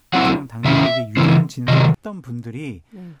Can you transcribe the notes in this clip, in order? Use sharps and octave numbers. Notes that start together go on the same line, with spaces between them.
F#3 C4 E4 F#5
C3 D#3 C#4 E4 E5
C#3 E3 C4 E4
C3 D#3 F#3 D#5